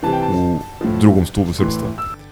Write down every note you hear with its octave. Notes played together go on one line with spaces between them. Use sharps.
C3 E3 A5
G5
A5
A2 F3
A2 E3 C6
E6